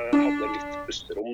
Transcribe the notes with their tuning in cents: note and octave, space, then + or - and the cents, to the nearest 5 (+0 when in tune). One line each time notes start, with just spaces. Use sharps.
D4 -20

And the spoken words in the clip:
hadde litt pusterom.